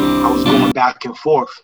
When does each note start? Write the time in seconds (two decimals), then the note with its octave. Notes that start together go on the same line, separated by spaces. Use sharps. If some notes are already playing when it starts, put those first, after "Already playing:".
Already playing: C2 C3 G3 C4 D4
0.46 C2 B2 G3 D4 F4